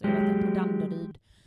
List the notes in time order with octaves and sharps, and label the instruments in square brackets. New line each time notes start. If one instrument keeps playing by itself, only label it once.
[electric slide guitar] F#3 G#3 G4